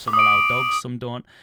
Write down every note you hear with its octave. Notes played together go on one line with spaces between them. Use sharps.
D6
D#6
D7